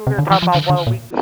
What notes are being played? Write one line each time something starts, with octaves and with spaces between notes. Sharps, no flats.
C3
D3
E3
F3
D3
D3
A#2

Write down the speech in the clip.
were going to talk about what a week we